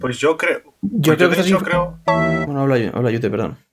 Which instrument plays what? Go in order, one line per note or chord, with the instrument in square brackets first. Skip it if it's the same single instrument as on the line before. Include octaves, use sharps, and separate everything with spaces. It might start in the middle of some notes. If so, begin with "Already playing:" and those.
[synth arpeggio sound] G1 E3 F#6
[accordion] D#2 E5 [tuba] E3 [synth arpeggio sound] C#5 A5 C#6